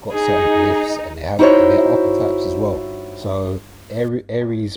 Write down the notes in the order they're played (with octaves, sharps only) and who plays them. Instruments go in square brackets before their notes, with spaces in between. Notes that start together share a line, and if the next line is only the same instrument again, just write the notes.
[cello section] D#4 [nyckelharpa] G#4
[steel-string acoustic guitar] D#4 E4 F#4 C5 C#5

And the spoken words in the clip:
got certain glyphs, and they have and they're archetypes as well. So Aries